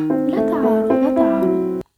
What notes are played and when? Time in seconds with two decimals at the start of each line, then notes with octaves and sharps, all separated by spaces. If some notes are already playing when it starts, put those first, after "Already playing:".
Already playing: D#3
0.10 C4
0.37 A3
0.63 A3
0.90 C4
1.16 E4
1.42 F#3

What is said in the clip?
لا تعارض لا تعارض.